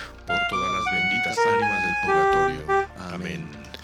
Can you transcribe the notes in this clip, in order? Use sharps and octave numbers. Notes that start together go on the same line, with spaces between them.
F5
D6
F#5
A#4
G#5
G4
G4